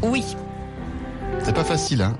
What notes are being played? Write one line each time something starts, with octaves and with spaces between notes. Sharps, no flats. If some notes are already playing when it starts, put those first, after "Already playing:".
Already playing: G2 E3
G4
E2 C3 E3
G4
F#4
G4
A4
E3 G4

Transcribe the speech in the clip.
Oui, C'est pas facile, hein.